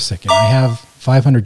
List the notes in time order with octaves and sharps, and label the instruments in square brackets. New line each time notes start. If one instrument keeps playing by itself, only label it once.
[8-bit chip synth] E5 A#5 D6